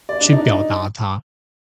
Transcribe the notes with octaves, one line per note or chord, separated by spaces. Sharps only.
D5
D4
D#4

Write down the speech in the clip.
去表达它，